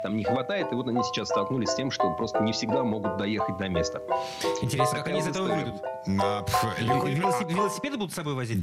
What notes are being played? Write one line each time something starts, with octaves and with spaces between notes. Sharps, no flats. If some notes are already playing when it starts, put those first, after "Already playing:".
Already playing: E5
B4 D#5 G5
D#4 G4 C5 E5 A5
B4 F#5 C6
B4 E5 A5 C6
D#4 F#4 C5 E5
G4 D#5 F#5 C6
E4 A4 C5 E5 G5
E4 B4 E5 A5
F#4 A4 C5 E5 A5
A4 E5 G5 C6
D#4 G4 B4 D#5
F#4 C5 E5 G5 B5
E4 G4 B4
A4 D#5 F#5 C6
E4 G4 D#5
G4 D#5 G5
C5 E5 A5
G4 B4 D#5 G5 B5
C5 F#5 A5 C6
F#4 B4 F#5
B4 F#5 B5
G4 D#5 A5 C6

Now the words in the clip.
там не хватает. И вот они сейчас столкнулись с тем, что просто не всегда могут доехать до места. Интересно, Такая как они вот из этого выйдут? А, легко... Велосипед, а, велосипеды будут с собой возить?